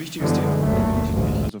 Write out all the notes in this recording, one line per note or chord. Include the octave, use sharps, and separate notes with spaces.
F#2 D3 E3 G3 G#3 B3
F#1 D2 G2 A#2 F#3 A3
A1 D2 G#2 G#3